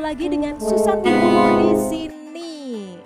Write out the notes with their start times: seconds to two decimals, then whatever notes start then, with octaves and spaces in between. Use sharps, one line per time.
0.24 D4
0.60 G#3 A3
1.05 G#2 C3 B3 F4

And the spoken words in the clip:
lagi dengan Susan Wibowo di sini.